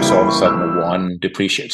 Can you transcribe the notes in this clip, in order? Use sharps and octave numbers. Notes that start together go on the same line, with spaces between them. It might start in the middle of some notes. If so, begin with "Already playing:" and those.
Already playing: C#3 E3 G3 A#3 E4
B5
C#6
E6